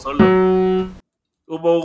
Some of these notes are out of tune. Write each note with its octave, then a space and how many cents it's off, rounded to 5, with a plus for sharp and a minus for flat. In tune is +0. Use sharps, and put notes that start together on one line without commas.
F#3 +10